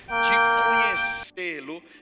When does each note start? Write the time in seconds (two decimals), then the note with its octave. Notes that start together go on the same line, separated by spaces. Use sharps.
0.12 A#3 G5